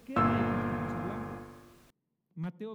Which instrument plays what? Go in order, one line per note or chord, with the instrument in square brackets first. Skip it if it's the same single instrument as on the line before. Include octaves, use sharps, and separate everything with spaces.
[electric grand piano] G1 A#2 F4 E6